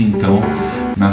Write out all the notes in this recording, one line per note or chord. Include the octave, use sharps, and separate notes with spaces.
G3
G3
D2
G3
B3